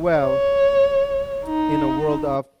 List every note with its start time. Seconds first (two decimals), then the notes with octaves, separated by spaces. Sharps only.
0.17 C#5
1.46 D#4